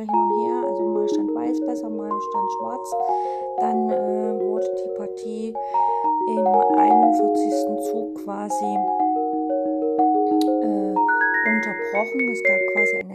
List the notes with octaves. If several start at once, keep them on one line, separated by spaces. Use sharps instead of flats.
G#5
F4 A#5
G#4
F4
C#5
F4
G#4
D#4
A#4
D#4
C#5
D#4
A#4
F#4 C6
A#4
A#5
F#4
C#5
F#4
A#4 F5
F#5
F#4 G#5
C5
C5
F#4 F#5
F#4
C5
F#4
A#4
F#4
C#5
F#4
A#4
F#4
A#4
F#4
C#5 G#5
F#4 A#5
G#5
A#4
D#4 A#5
F#4
C#5
F#5
A#4 G#5
D#4
G#5
F#4 F#5
D#4 F5
G#4
D#4
C#5
D#4
G#4
D#4
F#4
D#4
C5 G#5
F#5
D#4
F#5
F#4 G#5
D#4 F#5
A#4
D#4
C#5
D#4
A#4
D#4 F#5
G#4
D#4
C5
D#4
G#4
F4 A#5
A#4 F#6
G#6
F4 A#6
C#5 C7
F4
A#4
F#4 C#7
A#4
C#7
F#4
C#5 C7
F#4
A#4 C7